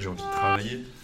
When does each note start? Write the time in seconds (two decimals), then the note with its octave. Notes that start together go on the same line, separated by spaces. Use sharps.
0.18 G4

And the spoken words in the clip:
j'ai envie de travailler.